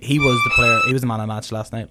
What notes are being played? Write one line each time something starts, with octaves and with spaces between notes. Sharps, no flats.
D6
E6